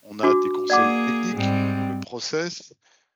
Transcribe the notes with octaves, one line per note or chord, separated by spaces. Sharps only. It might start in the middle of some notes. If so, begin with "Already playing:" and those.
D4 F#4 D6
A#3 G#4 D5 F#5 D6
G#2 G3 C4